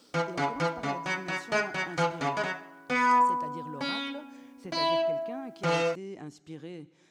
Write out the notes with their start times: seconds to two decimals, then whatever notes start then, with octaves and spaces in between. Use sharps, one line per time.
0.14 E3
0.37 C#3
0.60 E3
0.83 C#3
1.06 F#3
1.28 F#3
1.52 G#3
1.74 F#3
1.98 E3
2.21 C#3
2.37 G#3
2.44 F#3
2.90 B3
3.81 C#4
4.72 E4
5.63 E3